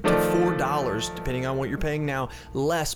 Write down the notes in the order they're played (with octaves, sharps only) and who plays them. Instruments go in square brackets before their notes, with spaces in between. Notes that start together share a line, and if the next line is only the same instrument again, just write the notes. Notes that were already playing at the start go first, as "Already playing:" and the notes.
[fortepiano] D#3 F3 A3 D5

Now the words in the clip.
to four dollars, depending on what you're paying now, less